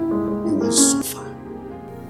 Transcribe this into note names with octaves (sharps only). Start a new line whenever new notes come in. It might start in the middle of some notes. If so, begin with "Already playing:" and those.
Already playing: E4
G#3
G#3
E4
A#3
C#4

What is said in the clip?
you will suffer.